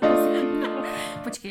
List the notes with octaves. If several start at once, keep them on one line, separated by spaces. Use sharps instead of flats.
A3 D4 F4 D#5